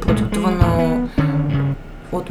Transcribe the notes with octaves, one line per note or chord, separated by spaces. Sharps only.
B1 A2 G#3 A3
G#3
A1 D#2 A2 A3
B3
D3 D#3 C#4
G2 C#3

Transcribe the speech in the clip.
продиктувано от